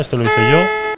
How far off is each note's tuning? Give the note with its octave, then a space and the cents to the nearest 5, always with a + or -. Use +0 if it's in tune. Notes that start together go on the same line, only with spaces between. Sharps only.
A4 -45 E5 +0